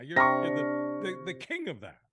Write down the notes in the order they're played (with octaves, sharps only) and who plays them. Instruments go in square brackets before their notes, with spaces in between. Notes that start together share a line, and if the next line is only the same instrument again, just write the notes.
[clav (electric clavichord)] C3 [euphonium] D4 [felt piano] C#6 F6 A#6